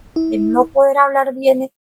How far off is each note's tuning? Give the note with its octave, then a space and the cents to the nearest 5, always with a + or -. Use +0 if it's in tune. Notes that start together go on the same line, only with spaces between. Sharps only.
E4 -30